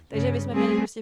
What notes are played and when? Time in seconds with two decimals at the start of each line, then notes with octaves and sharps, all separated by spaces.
0.12 G2 C#3
0.52 G3 A3 B3 C4 G#4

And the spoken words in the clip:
Takže my jsme měli prostě